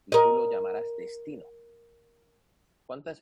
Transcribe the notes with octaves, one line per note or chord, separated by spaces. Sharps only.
A#4 D#5